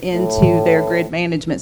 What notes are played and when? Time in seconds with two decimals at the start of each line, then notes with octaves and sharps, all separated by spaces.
0.14 A2